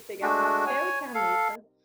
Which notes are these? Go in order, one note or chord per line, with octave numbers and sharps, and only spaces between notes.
G#3 A3 D4 F#4
C#5 G#5
A4 F5